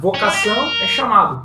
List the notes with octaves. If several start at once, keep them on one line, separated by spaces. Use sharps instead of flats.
C#4
E4
G4
A#4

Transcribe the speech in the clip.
Vocação é chamado.